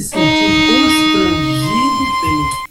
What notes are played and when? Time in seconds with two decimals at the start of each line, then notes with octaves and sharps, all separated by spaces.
0.15 D#4
1.64 C6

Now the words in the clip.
sentir constrangido pelo